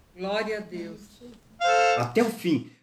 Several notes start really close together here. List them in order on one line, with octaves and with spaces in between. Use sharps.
F5 C5 A4